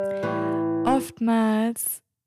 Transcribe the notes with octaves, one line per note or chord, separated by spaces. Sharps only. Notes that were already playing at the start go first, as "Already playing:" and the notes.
Already playing: G3
A2 E3